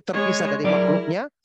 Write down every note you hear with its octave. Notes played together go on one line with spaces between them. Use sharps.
G#3 C#5
F#3 E4 G#4 A#4 D5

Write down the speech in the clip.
terpisah dari makhluknya